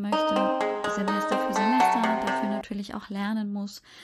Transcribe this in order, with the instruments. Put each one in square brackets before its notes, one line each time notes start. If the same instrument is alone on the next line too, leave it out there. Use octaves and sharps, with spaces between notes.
[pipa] D#4
C4
G#3
G#3
D#4
C4
A3
F#3
C3
C3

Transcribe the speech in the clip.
möchte Semester für Semester, dafür natürlich auch lernen muss,